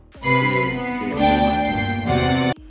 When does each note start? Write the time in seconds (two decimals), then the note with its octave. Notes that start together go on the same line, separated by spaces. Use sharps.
0.23 C3 B4 B5 C7
0.68 B3
1.16 D2 D4 G5
1.63 G1 A#2 G5 C7
2.05 E2 C3 F#4 D5 F#5